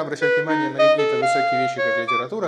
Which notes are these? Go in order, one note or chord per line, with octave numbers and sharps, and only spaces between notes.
B4
D#4
D#5
A4
F5
C#5
D6